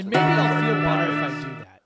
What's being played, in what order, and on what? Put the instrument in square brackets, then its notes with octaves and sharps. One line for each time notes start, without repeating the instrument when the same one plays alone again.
[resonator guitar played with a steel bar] D#3 F#4 [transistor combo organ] D4 E5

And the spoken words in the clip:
and maybe those, I'll like, feel better if I do that.